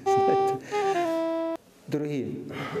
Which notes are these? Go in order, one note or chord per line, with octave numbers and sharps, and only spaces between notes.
G4
G#4
G4
F4
E4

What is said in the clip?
знаєте. Дорогі,